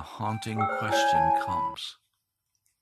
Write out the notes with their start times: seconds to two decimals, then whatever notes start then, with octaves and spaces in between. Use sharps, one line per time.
0.23 G5
0.57 G#4 G5 E6
0.69 C5 F6
0.89 E4 C#5 G#5
1.15 A5
1.48 B5